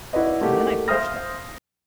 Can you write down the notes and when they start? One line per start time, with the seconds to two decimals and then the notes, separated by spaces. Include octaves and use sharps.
0.13 E4 F#4 B4 D5 D#5
0.41 A3 A#3 D#4 E4 F#4 G4
0.88 C5 E5 F5 D#6 F6 A#6